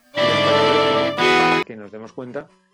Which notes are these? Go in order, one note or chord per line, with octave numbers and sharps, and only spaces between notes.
G#2 D3 C4 E4 D5
A4
E3 B3 F#4 G#4 B4